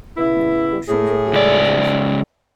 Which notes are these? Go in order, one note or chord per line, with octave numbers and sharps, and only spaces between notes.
C#3 B3 E4
A2 G#4
C#2 D5